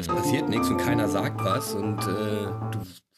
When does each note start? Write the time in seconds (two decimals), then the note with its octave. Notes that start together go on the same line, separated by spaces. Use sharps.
0.09 F3 D#6
0.25 D3
0.41 A#3
0.56 F2 D6
0.72 F3
0.88 D3
1.04 A3
1.20 A2
1.35 A2 D6
1.51 A3 D#6
1.67 A3
1.82 A2
1.98 A2 D6
2.14 A3
2.29 A3
2.45 A2
2.61 A2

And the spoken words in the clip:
es passiert nichts und keiner sagt was und äh, du,